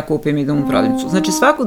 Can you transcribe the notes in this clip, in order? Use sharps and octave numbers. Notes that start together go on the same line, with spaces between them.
C4
D#4